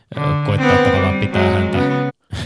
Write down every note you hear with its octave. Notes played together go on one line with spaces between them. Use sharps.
D3
B3 C4
G3
F#3 G#3
C#3 B3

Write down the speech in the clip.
koittaa tavallaan pitää häntä